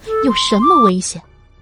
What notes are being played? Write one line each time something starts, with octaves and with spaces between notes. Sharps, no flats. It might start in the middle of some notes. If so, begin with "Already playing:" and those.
A4
C6
D6